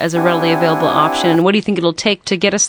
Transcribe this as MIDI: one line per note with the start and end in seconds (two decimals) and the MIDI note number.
0.16 1.35 60
0.16 1.35 62
0.16 1.35 64
0.16 1.35 67
0.16 1.35 78
0.16 1.35 80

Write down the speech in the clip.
as a readily available option, and what do you think it'll take to get us